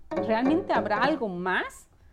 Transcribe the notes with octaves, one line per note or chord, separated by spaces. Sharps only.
D#4
G#2 F#3 C#4
G#2 F#3 C4
G#2 F#3
C4
F#3 C#4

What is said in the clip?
¿Realmente habrá algo más?